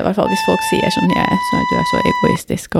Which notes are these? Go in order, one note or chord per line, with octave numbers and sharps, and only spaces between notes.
A5
B5